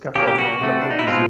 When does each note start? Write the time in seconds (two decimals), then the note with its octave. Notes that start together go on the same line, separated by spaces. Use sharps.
0.15 C#3 F#3 A#3 G4
0.28 G4
0.38 F#4
0.61 C3 E3 A3
0.81 D4
0.91 D#4
0.99 E4
1.07 B2 G#3 C4 F4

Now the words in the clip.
que a Fórmula é. 1 já produziu